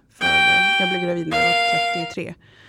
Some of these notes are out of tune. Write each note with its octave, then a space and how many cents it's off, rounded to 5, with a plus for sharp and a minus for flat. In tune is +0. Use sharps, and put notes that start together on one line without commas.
F#4 +30 G5 +0
A#4 +15 F5 +0